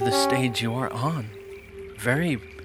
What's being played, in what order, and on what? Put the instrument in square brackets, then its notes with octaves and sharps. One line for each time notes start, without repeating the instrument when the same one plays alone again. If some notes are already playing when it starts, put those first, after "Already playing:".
Already playing: [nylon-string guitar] G4
[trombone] C#4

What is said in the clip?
the stage you are on very